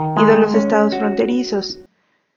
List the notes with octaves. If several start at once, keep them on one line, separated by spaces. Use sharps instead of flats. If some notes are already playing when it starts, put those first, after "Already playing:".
Already playing: D#3
G#3
C#4
F#4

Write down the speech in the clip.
y de los estados fronterizos.